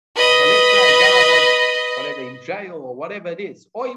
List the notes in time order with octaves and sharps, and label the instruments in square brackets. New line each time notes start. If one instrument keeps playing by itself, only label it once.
[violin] B4 D#5